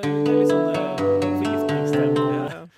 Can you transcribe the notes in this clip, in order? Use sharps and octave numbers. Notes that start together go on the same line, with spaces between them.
D3
B3
E4
F#3
G2
F#3
A3
D3
C3
C4